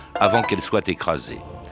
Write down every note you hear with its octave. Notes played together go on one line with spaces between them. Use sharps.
F5
E5
F#5
B5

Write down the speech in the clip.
avant qu'elle soit écrasée.